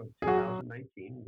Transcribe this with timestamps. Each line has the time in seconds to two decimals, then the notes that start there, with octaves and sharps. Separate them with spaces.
0.22 G#4
0.27 F#3 F#4